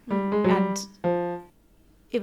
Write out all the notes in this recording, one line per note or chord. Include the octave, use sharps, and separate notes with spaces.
G3
G#3
F#3
G3
F3